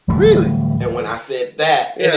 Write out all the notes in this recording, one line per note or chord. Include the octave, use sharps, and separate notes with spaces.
D1 A2 E3 G3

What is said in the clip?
really, And when I said that, and Yeah.